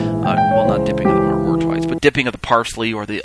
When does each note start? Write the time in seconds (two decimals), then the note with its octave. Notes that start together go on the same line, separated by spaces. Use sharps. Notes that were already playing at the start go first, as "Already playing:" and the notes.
Already playing: A#1 G#2 E3
0.24 A#1 G#2 E3 G5
0.38 G5
0.51 C#5
0.65 C#2 C#3 E3 C5
1.05 C#2 C#3 E3 G4
1.47 E3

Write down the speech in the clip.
Uh, well, not dipping of the maror twice, but dipping of the parsley or the